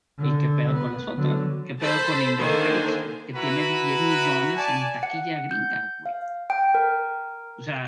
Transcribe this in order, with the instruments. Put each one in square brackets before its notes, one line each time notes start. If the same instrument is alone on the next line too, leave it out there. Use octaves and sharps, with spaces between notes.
[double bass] D3
B3
D3 F#3
[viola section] A4 C5 A5 B5
D3 D#3 A#3 C5 G#5
[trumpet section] E4 F#4 B4 A#5 B5
D5 G#5 A5
[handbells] F#5
G6
F5
G5
A#4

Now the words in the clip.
¿y qué pedo con las otras, güey? ¿Qué pedo con In the Heights, güey? Que tiene 10 millones en taquilla gringa, güey. O sea,